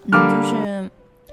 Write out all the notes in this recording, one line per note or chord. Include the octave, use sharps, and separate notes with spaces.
D3 G3 A#3 D6 F6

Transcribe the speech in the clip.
嗯，就是